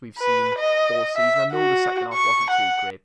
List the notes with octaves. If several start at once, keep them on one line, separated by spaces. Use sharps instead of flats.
B4
D#5
E5
F#4
C#6
F#5